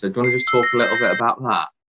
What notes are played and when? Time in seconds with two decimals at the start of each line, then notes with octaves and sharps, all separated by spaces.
0.24 C7
0.47 E6
0.63 A#6
0.80 G6
0.95 A#6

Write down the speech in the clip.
So, do you want to just talk a little bit about that?